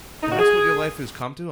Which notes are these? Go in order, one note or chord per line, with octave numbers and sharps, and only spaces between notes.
D#4
F#4
G#4